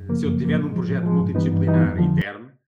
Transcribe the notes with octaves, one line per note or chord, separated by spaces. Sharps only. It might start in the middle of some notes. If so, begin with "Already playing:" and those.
Already playing: F#2
C#3 F3 A#3
F#2
C#3 F3 A#3
A2
F3 G#3
A2
F3 G#3
G2
E3 G3 B3 D#4
G2
E3 G3 B3 D#4
F2
D3 F3